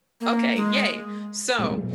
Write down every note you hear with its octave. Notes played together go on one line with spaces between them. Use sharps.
A#3
G#3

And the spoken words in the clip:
Okay, yay. So,